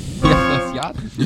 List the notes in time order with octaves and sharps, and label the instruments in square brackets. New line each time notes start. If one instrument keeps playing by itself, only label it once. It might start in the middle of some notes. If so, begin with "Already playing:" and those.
[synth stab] A1 C#6 [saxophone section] F3 [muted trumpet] C4 [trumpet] C#5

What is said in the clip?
Ja, Asiaten.